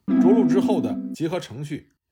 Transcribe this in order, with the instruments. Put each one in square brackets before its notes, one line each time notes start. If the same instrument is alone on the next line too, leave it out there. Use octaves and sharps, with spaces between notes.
[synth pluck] G3 B3 C4 E4